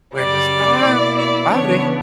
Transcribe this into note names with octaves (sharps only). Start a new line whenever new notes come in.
F#2 C#3 G3 D5
B2 A#3 E4
D5
C#3 E3 B3 D4 C#5